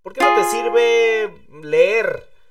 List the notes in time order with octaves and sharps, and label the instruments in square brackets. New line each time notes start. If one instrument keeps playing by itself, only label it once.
[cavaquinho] F4 G#4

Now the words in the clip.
¿Por qué no te sirve leer?